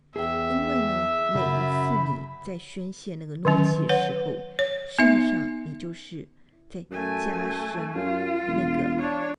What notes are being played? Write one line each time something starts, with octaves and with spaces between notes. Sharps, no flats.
E2 G#4 E5 G5
F#2 C#3 B5
D3 D#3 F#3 C#4
B4 C#5 F#5
C#5
B3 D#4 E5
F#2 A3 G#5
F#2 F4
E1
D4 C#5